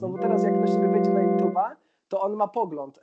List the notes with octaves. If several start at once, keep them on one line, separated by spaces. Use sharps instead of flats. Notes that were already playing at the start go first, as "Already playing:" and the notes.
F#3 G#3 F4 G4 B4 F5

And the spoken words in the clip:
No bo teraz jak ktoś sobie wejdzie na YouTube'a, to on ma pogląd.